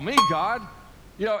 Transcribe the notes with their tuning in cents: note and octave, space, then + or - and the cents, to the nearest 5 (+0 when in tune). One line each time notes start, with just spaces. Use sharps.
C#6 -30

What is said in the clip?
me, God. You know,